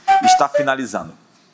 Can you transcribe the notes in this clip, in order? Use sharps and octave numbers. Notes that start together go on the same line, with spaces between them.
G5
F#5
D5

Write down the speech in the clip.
está finalizando.